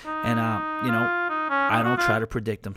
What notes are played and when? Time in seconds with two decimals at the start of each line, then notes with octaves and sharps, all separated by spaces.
0.06 D#4
0.88 F4
1.29 D#4
1.49 C#4
1.71 D#4
1.84 F#4
1.98 F4